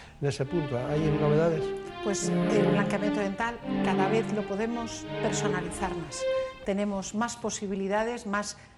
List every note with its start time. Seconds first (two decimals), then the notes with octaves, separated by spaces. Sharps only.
0.42 D4
0.78 D3 G#3
1.12 F4
1.48 G4
1.83 F4
2.18 D3 F3 G#3
2.54 D4
2.89 D4
3.59 D3 G3 C4
3.94 F4
4.31 G4
4.66 D#4
5.00 D3 G#3 D#4
5.72 F4
6.07 C5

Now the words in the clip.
en ese punto? ¿Hay novedades? Pues el blanqueamiento dental cada vez lo podemos personalizar más tenemos más posibilidades, más